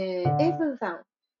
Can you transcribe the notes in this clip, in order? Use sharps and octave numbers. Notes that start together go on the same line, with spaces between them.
D3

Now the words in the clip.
エイブンさん、